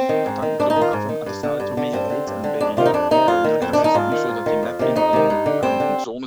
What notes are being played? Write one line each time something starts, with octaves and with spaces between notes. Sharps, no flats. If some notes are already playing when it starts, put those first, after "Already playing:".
Already playing: C4
D#3
G#2
D#3
G#2 D4
D#4
D#3
F4
G#2
D#3
G2
D3
G2
D3
G2 C4
D3
G2
D3
F2 D4
C3 D#3 F4
D#4
F2 D4
C3 D#3 D#4
F2 F4
D#3
F2 C4
D#3 D4
D#4
G#2 F4
D#3
G#2
D#3
F2
C3 D#3
F2 D#4
C3 D#3
G2
D3
G2 C4
D3